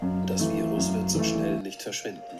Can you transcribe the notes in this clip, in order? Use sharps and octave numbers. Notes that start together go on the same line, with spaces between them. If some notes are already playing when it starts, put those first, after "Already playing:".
F#2
E3 A3
F#2
E3 A3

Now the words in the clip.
Das Virus wird so schnell nicht verschwinden.